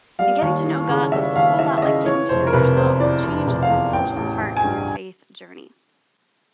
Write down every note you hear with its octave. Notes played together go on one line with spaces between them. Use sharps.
G3 F5
D#2
E3
C#3
G3 E5
D#2 F5
E3 E5
E5
C#3 D#5
E3 C#5
F1 C5
A#4
C3 B4
E2 C5
E3 D5
F1
C3
F5
E2
A1 G5
A1
E3
G#5
G2